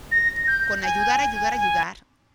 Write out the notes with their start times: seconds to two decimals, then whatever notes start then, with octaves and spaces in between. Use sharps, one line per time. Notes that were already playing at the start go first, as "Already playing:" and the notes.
0.12 A#6
0.48 G6
0.84 G#5
1.58 G#5